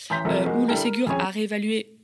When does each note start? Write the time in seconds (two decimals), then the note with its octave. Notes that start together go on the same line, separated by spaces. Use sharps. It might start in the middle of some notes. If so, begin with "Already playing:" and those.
0.10 A1 E3 A#5 C6 G6 B6
0.25 F1 A#1 C3 F4 A4 A#4
0.46 F3 G#3 A#3 F#4
0.68 D3 G3 E4 G4 A4 A#4
0.85 A#4
1.07 F2 C#4 G#4 C#5 G#5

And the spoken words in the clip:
euh, où le Ségur a réévalué